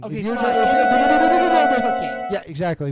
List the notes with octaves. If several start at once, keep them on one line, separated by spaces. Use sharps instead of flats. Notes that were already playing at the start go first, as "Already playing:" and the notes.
A#3 C4 C#4 E5 F#5